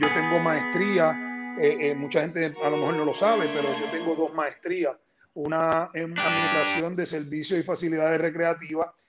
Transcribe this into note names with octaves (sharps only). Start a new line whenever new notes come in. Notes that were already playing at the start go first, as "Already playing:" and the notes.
B3 G#4
F#4 A#4 C#6
A3 A#3 D4 C6 G#6
D4 G4